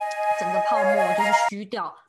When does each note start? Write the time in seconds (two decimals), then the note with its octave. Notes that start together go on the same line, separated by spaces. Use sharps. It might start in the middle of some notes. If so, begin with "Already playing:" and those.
Already playing: D#5 G#5
0.74 C#5 F5
0.87 F5
0.96 D#5 G#5
1.17 F5 A#5
1.33 A#5